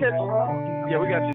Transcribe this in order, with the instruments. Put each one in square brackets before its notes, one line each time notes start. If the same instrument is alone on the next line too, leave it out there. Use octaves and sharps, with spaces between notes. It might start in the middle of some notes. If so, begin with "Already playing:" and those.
Already playing: [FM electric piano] B2
[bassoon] E3
G3
A3
B3
[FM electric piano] D3 [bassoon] D4
[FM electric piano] E3
D3
B2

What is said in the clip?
Catch, yeah, we got you.